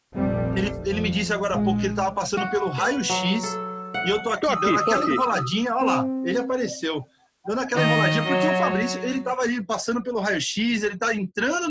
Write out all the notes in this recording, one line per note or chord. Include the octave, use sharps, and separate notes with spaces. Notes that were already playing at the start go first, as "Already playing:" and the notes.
F1 A#1 G3 A3 C4
F2 F3
A#1 G#3
F#4
B4
F#3
A4
F#5
D#6 E6
C4
D#3 D#5
F#3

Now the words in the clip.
Ele, ele me disse agora há pouco que ele estava passando pelo raio-x. E eu tô aqui, tô aqui dando aquela aqui. enroladinha. Olha lá, ele apareceu. Dando aquela enroladinha, porque o Fabrício, ele estava ali passando pelo raio-x, ele está entrando